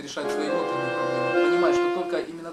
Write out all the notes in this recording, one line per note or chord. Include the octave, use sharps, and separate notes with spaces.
G#3 C#4 D4 F4 F#4 G#4
E3 C4 D4 F4 C5
F4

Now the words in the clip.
решать свои внутренние проблемы, понимая, что только именно